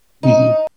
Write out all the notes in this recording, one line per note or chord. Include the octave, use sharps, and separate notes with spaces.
D#4